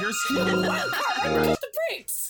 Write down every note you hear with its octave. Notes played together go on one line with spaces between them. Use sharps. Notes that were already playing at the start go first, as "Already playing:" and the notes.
Already playing: D#6 F6
G#1 G#2 F#3 F6
D#6
D#2 D#3 A#3 F4 G#4 F5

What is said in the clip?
here's Wild card! I Right. cut the brakes.